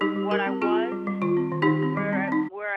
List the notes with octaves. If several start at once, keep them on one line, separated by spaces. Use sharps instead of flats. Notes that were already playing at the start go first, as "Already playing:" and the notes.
G3 D#4 G4
G3
G3 G4 A#4
C4
C4 F4 G#4
C4
G3
G3
D#3 F4
C4
D#3
D#3 D#4 G4
C4
G3
C4
C4 D#4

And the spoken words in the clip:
what I was, where where